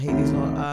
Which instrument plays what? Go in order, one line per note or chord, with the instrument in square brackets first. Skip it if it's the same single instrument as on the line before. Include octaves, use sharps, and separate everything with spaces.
[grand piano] C2 C3 D#3 A3 C#4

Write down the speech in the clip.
Hate these lot. Yeah.